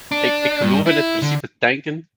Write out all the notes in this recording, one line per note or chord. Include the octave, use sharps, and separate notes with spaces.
D4
G2
E4
D3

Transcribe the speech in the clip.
Ik, ik geloof in het principe tanken.